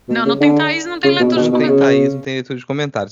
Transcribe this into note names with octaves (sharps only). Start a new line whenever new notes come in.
B2
C#3
D3
C#3
B2
B2
B2
C#3